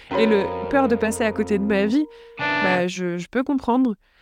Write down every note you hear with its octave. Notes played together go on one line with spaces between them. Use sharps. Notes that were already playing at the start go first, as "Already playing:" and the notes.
F2 C#4 F#4 A#4 C#5 B5
C#3 E3 D4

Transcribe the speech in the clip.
Et le peur de passer à côté de ma vie, bah, je, peux comprendre.